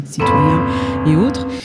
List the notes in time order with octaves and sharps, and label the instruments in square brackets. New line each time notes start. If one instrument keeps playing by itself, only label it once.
[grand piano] G1 E2 A#2 [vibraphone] C4 C#4 B4 [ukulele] A4 B5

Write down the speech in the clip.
de citoyens et autres.